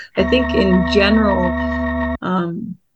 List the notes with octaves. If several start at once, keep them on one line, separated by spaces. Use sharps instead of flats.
D2 B3 E5 A#5 C#6 A#6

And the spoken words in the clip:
i think in general um